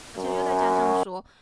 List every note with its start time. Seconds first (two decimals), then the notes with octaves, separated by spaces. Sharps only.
0.17 F#2